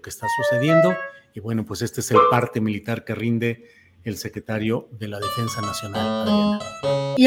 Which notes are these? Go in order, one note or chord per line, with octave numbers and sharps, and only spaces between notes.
A#5
D5
E5
C#5
A4 B4 C6 D6 E6
D5
C#6
E5
A2
G#3
E5
C#3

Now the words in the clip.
que está sucediendo y bueno, pues este es el parte militar que rinde el secretario de la Defensa Nacional, Adriana. Y